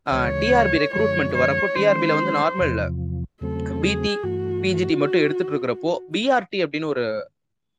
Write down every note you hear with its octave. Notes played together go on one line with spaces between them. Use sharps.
D2 C#3 E3 G#3 C#5
F#2 D3 F3 G#3 C#5
C#5
D#3 G#3 C#4 C5
E2 C3 F3
E2 C#3 F#3 A3 C4 A4
G#4
G2 E3 A3 F#4